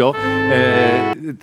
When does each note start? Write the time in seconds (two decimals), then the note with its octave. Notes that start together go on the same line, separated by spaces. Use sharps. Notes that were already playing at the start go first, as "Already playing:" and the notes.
0.14 G#1 C4 A4
0.67 G#3 E4 F#4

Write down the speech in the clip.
wel. Het,